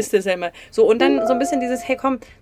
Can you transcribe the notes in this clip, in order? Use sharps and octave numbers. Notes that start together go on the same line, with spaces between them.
F4
G#4
E5
F5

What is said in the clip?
ist das ja immer? So, und dann so ein bisschen dieses, hey komm,